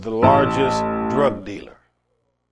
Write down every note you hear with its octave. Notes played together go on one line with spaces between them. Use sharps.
A1 A5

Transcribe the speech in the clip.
the largest drug dealer.